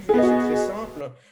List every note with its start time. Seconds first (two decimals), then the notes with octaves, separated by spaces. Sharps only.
0.09 G#4
0.14 B3
0.18 D#5
0.23 F#4